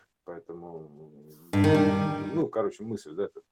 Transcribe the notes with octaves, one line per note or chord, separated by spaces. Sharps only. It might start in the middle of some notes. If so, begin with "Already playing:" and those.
G2
D#3
G3